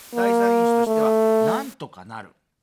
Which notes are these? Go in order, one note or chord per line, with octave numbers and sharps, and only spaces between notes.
A#3
A3